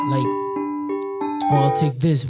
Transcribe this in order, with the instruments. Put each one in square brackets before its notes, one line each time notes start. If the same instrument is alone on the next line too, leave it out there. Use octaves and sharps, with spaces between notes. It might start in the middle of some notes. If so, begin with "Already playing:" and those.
Already playing: [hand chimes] D4 B5
G4
D4
G4
D4 A5
G5
F4 A4
B4